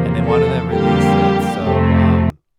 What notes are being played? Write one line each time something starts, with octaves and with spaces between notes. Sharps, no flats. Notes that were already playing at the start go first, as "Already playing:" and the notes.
Already playing: E2 C3 F3 A#3
A4
F2 D3 G3 A#3 G4
F2 C3 F3 A3